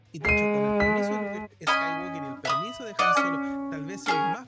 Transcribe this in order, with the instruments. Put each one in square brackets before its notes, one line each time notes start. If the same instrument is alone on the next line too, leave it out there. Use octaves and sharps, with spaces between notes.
[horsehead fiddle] G#3 [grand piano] C7 D#7
[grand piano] B6
[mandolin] C#4 D#5 G#5 B5
E5 B5 D#6
D5 D#5 F#5
C#4
C#4 G#4 A#4